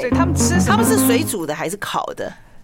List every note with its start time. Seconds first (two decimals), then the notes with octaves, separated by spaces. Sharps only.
0.12 F2 C#3 C4
0.40 A#3
0.55 F#3
0.69 G#2 G#3
0.78 A#3
0.87 C4
0.97 C4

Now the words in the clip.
对，他们吃什么？他们是水煮的还是烤的？